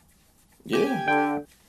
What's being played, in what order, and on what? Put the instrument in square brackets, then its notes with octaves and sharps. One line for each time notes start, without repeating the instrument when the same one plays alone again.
[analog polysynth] G4 G#5
[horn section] D3 [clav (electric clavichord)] G5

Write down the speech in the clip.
Yeah.